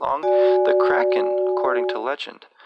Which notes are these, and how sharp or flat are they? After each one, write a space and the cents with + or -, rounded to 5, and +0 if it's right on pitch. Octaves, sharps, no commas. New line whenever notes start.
F#4 +0 D5 +0 G#5 +0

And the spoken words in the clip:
long. The kraken, according to legend,